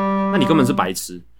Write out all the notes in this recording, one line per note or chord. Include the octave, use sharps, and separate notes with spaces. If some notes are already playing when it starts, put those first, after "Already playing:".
Already playing: G3